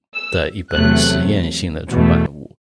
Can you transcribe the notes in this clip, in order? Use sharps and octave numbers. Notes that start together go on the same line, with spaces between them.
E6
E2 C3 F#3 A3 F#6
E2 B2 A3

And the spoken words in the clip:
的一本实验性的出版物。